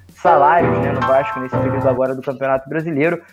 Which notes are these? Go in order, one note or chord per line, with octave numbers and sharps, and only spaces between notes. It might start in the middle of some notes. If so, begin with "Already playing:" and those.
F#4 C5 D5 F#5 F6
E2 A#2 E3 G3
G5 A5 C6 C#6 E6 G6
F1 A#1 C4 C5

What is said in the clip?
salários né, no Vasco nesse período agora do Campeonato Brasileiro.